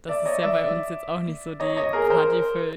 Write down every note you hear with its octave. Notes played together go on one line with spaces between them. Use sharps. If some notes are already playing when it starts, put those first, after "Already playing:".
D5 E5
C#5 D#5
D5 E5
C#5 D#5
C#5 D#5
G#4 A#4
A#4 C5